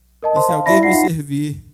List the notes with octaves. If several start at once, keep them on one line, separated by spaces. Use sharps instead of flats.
A#4 D#5 A5
C5 A5 C6
F5
E4 D5 E5 B5 A#6
D#4 F4 F#5 C7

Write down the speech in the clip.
E se alguém me servir,